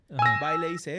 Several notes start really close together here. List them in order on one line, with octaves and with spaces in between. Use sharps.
G#5 E6 A#6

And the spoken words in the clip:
Ajá. va y le dice,